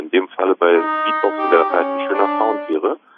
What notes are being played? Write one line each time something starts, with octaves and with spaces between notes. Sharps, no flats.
D#4
G4
C#4
D4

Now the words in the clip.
In dem Falle bei Beatboxen wäre das halt ein schöner Sound wäre.